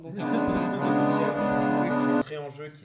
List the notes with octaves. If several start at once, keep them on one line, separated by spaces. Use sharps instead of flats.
C#3 G#3 B3 D4
C#3 G#3 B3 D4
C#3 G#3 B3 D4
C#3 G#3 B3 D4